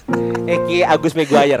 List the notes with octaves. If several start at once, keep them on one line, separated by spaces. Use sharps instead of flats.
A#2 F3 A#4
C5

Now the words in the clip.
Eki Agus Maguire.